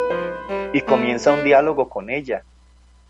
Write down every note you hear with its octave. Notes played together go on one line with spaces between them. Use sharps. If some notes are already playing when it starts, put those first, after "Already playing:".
Already playing: B4
F3 C5
G3
A3
D4